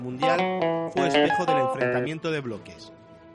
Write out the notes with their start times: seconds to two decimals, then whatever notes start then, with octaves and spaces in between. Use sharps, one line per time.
0.23 C4
0.39 F#3
0.62 E3
0.97 C#3
1.14 D3
1.30 G#5
1.48 C4
1.81 B2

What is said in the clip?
Mundial, fue espejo del enfrentamiento de bloques.